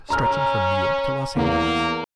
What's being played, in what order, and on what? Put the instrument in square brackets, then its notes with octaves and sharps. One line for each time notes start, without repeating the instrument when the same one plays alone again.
[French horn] C#4 [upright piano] A#5 F6
[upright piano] E2 [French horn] A#3